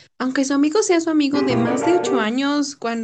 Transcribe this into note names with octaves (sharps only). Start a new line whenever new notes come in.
C4 G4 G#4
B2 A3 E4 F4 G4 B4
C#4 A4 A#4 D5 D#5
A4 A#4 D5 F5 A5
B3 G4